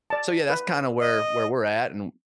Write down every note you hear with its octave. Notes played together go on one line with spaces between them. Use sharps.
D5 A5
B4
D#5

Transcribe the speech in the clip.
so yeah, that's kind of where where we're at, and